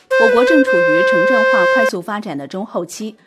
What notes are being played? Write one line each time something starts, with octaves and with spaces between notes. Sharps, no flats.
C5
B4
C5
C5